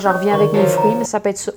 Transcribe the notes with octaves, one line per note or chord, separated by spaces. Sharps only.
C#4 C#5 D#5
D3 D#3 A#4 D5 D#5 C#6
F3 F#3 C#4 F#4 D#5
A#5